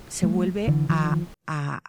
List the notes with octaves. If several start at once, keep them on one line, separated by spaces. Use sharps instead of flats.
G3 A3
D3 E3
D#3 F3